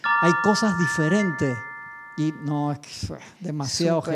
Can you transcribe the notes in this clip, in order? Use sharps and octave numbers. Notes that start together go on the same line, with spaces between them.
A#5 D6 F6 A6
A6
C7